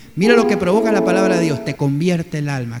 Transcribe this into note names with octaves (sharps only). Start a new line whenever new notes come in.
B3 F4 G4 G#4
A#3 C#4 E4 G#4 A4